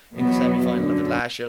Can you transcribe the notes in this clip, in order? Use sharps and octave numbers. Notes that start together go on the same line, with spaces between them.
E2 B2 F#3 B3
F#2 D3 F#3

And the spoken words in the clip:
in the semi final of it last year.